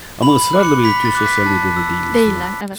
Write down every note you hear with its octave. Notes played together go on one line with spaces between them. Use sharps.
B5 F#7
D6 F#6
C#7
B5 B6
A6
D6 F#6
B6
A5
E6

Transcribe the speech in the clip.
Ama ısrarla belirtiyor sosyal medyada değiliz. Değiller yani. evet.